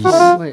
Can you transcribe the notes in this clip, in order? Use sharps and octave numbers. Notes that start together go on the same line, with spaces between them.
F#4
E4
F4